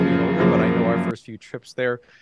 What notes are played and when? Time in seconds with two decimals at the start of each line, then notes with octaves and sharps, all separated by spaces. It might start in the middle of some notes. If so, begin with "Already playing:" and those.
Already playing: F#2 C#3 F3 A#3
0.39 F#2 C#3 F3 A#3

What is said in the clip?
being older, but I know our first few trips there,